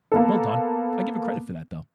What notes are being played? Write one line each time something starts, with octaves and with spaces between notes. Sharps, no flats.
A#3 B3 A4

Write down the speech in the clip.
Well done. I give her credit for that, though.